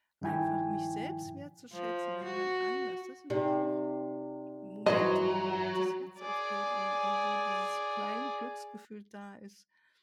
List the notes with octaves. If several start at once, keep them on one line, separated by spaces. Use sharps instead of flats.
G2 D#3 F3 E4 G5 G#5
F3
F#4
C3 D#4 G4 D5
G2 E3 F#3 C5 D#5
G#4 D5